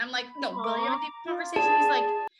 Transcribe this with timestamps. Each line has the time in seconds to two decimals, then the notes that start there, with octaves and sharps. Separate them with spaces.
0.16 B5
0.64 A#5 D6
1.26 F4
1.56 G#4 D5 A5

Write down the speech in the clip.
I'm like, No, Aww. will you have a deep conversation? He's like,